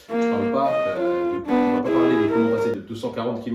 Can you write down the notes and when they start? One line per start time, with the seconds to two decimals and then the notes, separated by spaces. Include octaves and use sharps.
0.11 A#3
0.67 D#5
1.00 F4
1.47 B3 D4
1.88 E4 G#4
2.32 A#4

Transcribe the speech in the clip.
Je parle pas euh, de, on va pas parler de comment passer de 240 kg